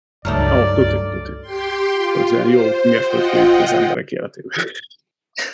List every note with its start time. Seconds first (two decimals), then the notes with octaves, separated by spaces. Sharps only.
0.25 C#2 G2 F#3 A3 D#4 D5 F6
1.41 G4 G5 C6
1.92 F4
2.40 C5
3.01 F4 D#5 F#5 G5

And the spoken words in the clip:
Ó, oh, tuti, tuti. Ez ilyen jó mérföldkő itt az emberek életében.